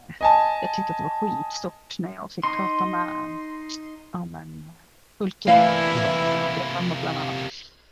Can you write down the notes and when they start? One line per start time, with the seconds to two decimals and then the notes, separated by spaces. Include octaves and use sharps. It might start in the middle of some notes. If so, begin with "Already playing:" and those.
0.21 D#5 G#5 A5
2.43 D#4 C6
5.47 C3 E3 A3 A#3 E4 D5 F5